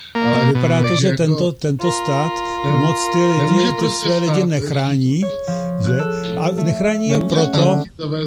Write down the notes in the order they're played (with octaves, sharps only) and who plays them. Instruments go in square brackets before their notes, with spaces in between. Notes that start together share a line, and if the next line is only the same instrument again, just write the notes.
[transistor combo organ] A#3
B2
D5
[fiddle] F4 A#4
[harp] C#5
F3
F#6
A4
A3
C#4
F#4
D3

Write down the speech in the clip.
Ale, vypadá to, že jako, tento, tento stát ne, moc ty lidi, ty prostě své lidi nechrání, že? A nechrání je proto...